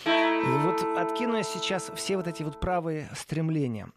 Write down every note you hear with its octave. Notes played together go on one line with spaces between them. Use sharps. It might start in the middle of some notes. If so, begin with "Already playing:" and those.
A3 D#4 E4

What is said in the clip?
Вот откину я сейчас все вот эти вот правые стремления.